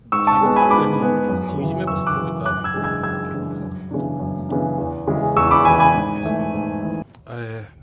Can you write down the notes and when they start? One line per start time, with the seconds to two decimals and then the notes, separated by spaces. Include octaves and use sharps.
0.12 G#2 C#6 E6
0.27 A5 C#6
0.41 G#3 B3
0.56 G#5 B5
0.70 G#2 B5 D6
1.00 G#3 B3
1.29 F#2
1.58 C#3 E3
1.87 F#2 C#6 E6
2.07 D6 F#6
2.16 C#3 E3
2.45 F#2 D6 F#6
2.64 E6 G#6
2.74 C#3 E3 G#3 D4
2.84 E6 G#6
3.03 F#2 E6 G#6
3.33 C#3 E3 G#3 D4
3.62 F#2
3.91 C#3 E3 B3 D4
4.20 F#2
4.49 C#3 E3 B3 D4
4.78 E2
5.07 C#3 E3 G#3
5.36 E2 C#6 E6
5.51 B5 D6
5.65 C#3 E3 G#3 G#5 B5
5.80 G#5 B5
5.95 G#2
6.23 E3 A3
6.53 G#2
6.82 E3 A3